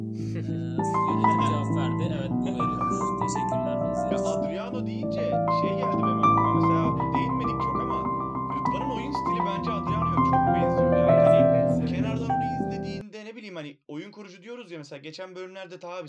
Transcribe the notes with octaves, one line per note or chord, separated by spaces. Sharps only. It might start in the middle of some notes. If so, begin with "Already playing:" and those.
Already playing: A2 G3
A1
E3
G3 A5
C6
A2 B5
B5
A1 C6
E3
B1
B2
B1 D6
D6
G3
C6
B1 B5
A5
B2 E5
D5
B1 E5
F5
G3 D5
E5
G3
A2
A1 D5
D5
E3 F5
C6
G3
C6
A2
D6
A1 D6
B5
C6
E3
C6
C2 C6
B5
C3 B5
C6
C2 D6
C6
G3 D6
C6
C2 C6
D6
C3 C6
C6
C2 B5
A5
G3
B5
F3 C6
B5
C6
E2
D6
E1 C6
D6
C3 C6
G5
F3 F5
C5
E2 C5
D5
E1 E5
D5
E5
C3
E2
C3
E2 G5
G3